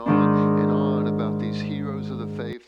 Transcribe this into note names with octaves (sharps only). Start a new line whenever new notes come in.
G#2 D#3 D4